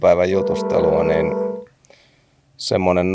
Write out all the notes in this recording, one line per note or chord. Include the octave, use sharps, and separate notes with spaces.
G3 A3 A#4 B4